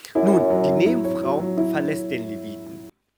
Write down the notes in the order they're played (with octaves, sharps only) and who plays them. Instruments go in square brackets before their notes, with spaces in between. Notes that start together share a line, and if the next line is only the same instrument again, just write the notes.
[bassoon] F#2 [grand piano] E4
[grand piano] C#5
F#3
F#3
E4
C#5
F#3
F#3
E4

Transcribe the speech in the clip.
Nun, die Nebenfrau verlässt den Leviten.